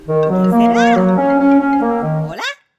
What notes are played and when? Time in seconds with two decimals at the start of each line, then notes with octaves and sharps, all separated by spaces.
0.08 D#3
0.30 F#3
0.52 A#3
0.74 A#3
0.96 F#3
1.17 C#4
1.38 C#4
1.60 C#4
1.81 A#3
2.03 D#3